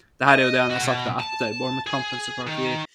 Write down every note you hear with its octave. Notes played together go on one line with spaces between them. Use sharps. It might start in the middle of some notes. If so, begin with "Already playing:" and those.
D#5
A2 F#4
B2
A5
G#4
D#3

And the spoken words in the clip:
det her er jo det han har sagt da etter Bournemouth-kampen, så klart. Vi,